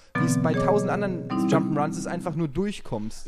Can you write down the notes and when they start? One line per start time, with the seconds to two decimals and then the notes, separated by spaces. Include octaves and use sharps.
0.15 B2 D3 E3 F#3 B3 C4
0.54 G#4 C#5 D#5 D6
1.30 G3 C4 D#4 E4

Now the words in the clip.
wie es bei tausend anderen Jump'n'Runs ist, einfach nur durchkommst.